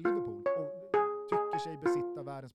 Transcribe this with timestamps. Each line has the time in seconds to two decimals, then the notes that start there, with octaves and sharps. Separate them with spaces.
0.05 F4
0.46 C#5
0.94 G#4
1.32 G#4
1.53 G#5
1.86 F4